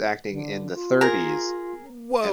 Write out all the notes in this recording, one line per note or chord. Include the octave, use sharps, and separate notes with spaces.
D3
F4
G#4 A#4 A#5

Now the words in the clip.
acting in the 30s Whoa.